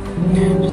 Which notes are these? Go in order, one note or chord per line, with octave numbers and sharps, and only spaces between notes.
E3
F#3
G#3
G4